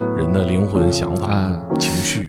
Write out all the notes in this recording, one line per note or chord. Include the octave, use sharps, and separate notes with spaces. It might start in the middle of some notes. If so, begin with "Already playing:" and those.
Already playing: A2 F#3 B3
F2 C#3 F3
D#3 F#3 A#3 C#4